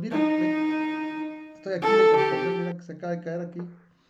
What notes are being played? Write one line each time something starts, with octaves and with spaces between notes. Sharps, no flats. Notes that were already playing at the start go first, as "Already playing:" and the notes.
D#4
A4
G4